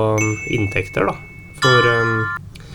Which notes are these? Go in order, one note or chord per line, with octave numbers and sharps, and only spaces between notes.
C#7 E7
C6 D6 F6 A6